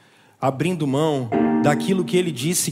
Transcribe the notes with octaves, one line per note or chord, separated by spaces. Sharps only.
A#3 D#4 G4 A4 F5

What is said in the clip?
abrindo mão daquilo que ele disse